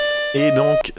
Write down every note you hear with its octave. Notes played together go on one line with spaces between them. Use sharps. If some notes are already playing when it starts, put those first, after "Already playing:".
Already playing: D5
D#5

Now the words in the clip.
Et donc